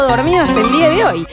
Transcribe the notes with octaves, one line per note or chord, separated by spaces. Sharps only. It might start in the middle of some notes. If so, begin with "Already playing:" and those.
C3 A#5
C6
F#3 C4
D#6
D6
D#6
C3 D6